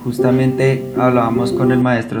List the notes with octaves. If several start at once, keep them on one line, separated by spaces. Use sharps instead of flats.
C3 G4
G3
C3
G3
F4
G4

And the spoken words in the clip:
Justamente hablábamos con el maestro